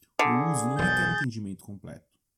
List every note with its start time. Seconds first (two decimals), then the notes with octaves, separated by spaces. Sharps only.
0.19 D3 G#4
0.79 E1 B1 G6 A6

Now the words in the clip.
o uso não requer entendimento completo.